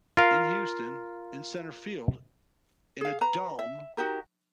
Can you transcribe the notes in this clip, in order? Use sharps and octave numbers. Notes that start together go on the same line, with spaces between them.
F4 A#4 F5
G#4 F5
B4 A#5
E5
D#4 F#4 G4 A#4